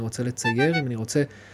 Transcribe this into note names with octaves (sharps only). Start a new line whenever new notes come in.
A5
G5
F#5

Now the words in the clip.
רוצה לצייר, אם אני רוצה